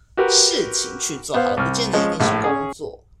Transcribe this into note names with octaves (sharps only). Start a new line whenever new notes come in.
F#4 G4 A#4 B4
B3 C5 F5
C2 F6
F3 G#3 C#4
A#1 A2
C#4 G#4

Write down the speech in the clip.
事情去做好了，不见得一定是工作。